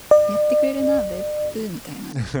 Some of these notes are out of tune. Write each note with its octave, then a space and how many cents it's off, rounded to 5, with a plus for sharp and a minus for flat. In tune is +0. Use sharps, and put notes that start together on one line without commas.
D5 +40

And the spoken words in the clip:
やってくれるな別府みたいな。